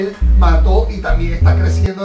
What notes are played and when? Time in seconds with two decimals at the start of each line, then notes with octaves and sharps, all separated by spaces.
0.21 A#1
1.09 D#1
1.41 E2